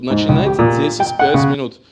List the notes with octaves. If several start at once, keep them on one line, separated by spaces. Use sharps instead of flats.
G#2
C#2
G4
A#2
G5
F#5
C#3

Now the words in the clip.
Начинайте 10-5 минут.